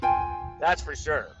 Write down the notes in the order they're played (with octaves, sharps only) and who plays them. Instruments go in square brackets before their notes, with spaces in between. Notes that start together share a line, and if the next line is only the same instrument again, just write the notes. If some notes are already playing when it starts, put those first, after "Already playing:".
[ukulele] F4 G5 G#5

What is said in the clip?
That's for sure.